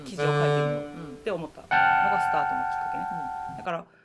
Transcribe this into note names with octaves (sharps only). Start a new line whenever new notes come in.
D3
F#5 G5 A5 F6 G6